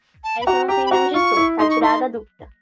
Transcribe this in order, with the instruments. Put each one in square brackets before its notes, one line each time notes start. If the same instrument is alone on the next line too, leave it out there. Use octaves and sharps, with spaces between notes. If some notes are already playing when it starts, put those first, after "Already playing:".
[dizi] A5
B5
[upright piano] F#4 [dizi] A#5
[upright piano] G4 [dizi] A#5
[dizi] B5
[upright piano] F#4 [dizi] A#5
[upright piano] F4 [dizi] C#6
[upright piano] E4
[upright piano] D#4 [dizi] C6
[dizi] C#6
[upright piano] D#4 [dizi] C6